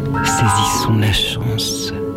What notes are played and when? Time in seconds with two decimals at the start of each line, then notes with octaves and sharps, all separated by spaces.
0.14 A#5 E6 F6 G6 G#6
0.28 G5
0.45 G#5 B5 C6 D#6 F#6
0.73 B3 D4 F#4